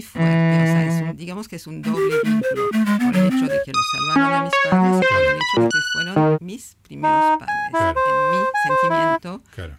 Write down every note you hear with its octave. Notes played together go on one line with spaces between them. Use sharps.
E3
A3
G4
A#4
A3
C5
G#4
A3
G#3
B3
F#3
C4
C#5
D#6
C#4
C#5
F#3
C5
B5
A#2
F#6
D#3
D#4
G#5
E4
C5
G#5
C5
E4